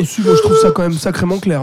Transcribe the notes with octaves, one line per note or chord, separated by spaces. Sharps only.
A4
G#4
A4